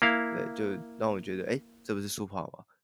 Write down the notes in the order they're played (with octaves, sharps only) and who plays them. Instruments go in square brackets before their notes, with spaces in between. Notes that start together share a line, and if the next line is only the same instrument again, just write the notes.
[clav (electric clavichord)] A#3 E4 F5